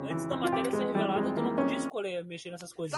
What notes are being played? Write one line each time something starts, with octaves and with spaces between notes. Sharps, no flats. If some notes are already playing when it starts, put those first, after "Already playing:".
Already playing: F2 C#3
E3
F2
F4
F2 G4
F2 G#3
E3 G3
F2 G#3
E3 A#3
F2 C#4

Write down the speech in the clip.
Antes da matéria ser revelada, tu não podia escolher mexer nessas coisas.